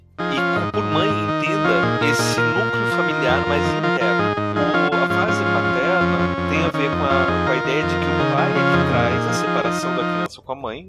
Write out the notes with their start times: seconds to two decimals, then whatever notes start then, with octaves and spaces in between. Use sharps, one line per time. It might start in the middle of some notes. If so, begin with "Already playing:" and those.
0.19 F3 D#4 G#4
0.37 F3 C#4 F4
0.56 G#2 D#4
0.74 G#2 D#4
0.92 D#3
1.10 G#2
1.28 D#3
1.46 D#3
1.64 F3 C#4 F4
1.82 A#2 D#4 G#4
2.01 A#2 F4 A#4
2.19 A#2 D#4 G#4
2.37 A#2 F4 A#4
2.56 A#2
2.73 A#2
2.91 F3
3.10 D#3
3.28 F2
3.46 F2
3.65 D#3
3.83 F3 F4 A#4
4.00 F3 F4 A#4
4.19 G#2 D#4 G#4
4.37 G#2 D#4
4.55 F3 D#4 G#4
4.73 F3 C#4 F4
4.92 F3 C#4 F4
5.10 G#2 C#4 F4
5.28 G#2 C#4 F4
5.46 F3
5.64 F3
5.83 F3
6.01 F2 C#4
6.19 F2
6.37 F2
6.55 D#3
6.74 D#3 C#4
6.92 F2 D#4
7.10 F2 C#4 F4
7.28 F2 D#4 G#4
7.46 D#3 F4 A#4
7.64 D#3
7.83 F2
8.01 D#3
8.19 C#3 D#4 G#4
8.37 F3 D#4 G#4
8.56 C#3 C#4 F4
8.73 F2 D#4 G#4
8.92 A#2
9.11 A#2
9.29 F3
9.47 F3
9.64 F3 D#4
9.83 F3
10.01 F3